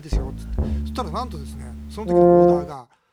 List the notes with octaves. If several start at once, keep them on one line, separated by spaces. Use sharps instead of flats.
A1
D2
F3